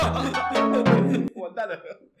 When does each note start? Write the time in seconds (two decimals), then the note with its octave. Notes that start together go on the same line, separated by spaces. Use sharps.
0.02 E2
0.34 F#5 G5 A5 C#6
0.55 A3 C#4 A#4 C#5 D#5 E5
0.86 C#3 F3 G3 G#3 A#3 C4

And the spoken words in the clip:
靠背完蛋了，